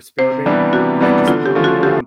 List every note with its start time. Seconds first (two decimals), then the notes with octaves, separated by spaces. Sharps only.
0.19 C3 C5
0.46 E3 G3 B3 D4
0.73 C3 F#4
1.00 E3 G3 B3 D4
1.28 D3 F4
1.46 G4
1.55 F3 A3 C#4 F4
1.64 F#4
1.83 D3 G4